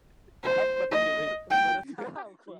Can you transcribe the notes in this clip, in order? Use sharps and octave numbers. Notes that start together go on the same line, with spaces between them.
C5
D#5
G5